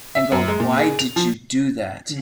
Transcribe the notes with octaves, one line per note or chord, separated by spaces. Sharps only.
E5
F#2
G#3
A#2
G#4
F7
F3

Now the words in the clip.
and go, Why did you do that?